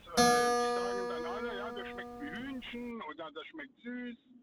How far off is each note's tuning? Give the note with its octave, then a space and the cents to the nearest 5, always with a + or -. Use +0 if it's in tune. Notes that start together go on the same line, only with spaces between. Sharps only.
B3 -40